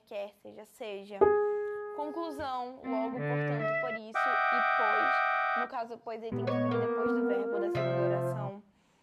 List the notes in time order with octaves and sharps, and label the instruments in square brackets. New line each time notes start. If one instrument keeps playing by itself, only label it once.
[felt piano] G#4
[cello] C4
D3
E5
[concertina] D#5 E5 F#5 G5 D6
[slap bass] A#2 G#3 [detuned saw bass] B3 [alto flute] G4
[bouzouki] C#5 [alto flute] D#5
[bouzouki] A#3 [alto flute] A#4
[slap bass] C4
[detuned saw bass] F4
[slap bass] C3 [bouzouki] F3 E5 [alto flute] C5